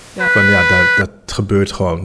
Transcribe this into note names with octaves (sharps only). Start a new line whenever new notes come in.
B4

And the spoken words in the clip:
Ja. Van ja, dat, dat gebeurt gewoon.